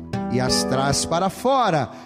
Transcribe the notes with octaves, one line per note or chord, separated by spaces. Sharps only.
G3
B3 G#4 D5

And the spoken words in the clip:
e as traz para fora.